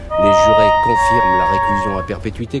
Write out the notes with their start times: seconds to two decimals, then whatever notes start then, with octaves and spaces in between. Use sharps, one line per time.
0.11 D#5 A#5
0.95 C#5